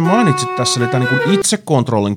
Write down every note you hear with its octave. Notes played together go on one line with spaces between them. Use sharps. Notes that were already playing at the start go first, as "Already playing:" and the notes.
F#4
F#4
B4
A#4
G4